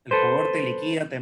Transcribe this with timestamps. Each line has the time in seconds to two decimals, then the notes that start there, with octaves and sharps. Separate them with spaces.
0.11 A4 B4 C5